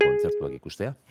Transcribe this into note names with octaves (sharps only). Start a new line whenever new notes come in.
G#4